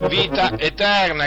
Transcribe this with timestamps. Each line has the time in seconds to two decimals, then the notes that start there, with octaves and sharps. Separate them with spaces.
0.02 D#3 F#3
0.15 B2 D#3
0.30 C#3
0.40 B2
0.50 A2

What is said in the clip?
vita eterna.